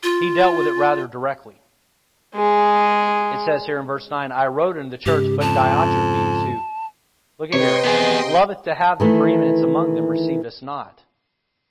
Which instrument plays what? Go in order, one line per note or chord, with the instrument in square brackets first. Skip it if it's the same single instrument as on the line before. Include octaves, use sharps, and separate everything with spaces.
[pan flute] F4
[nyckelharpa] G#3 G#4
[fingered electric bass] G#2 C#3 [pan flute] G4
[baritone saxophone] F2 [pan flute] A5
[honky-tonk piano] C3 [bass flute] B4 [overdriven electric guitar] C#5 [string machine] D#5 G5 C6
[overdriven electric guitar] B3 G#4
[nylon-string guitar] D#3 E3 A3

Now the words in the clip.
he dealt with it rather directly. It says here in verse 9, I wrote in the church, but Diotrephes, who, look at here, loveth to have the preeminence among them, received us not.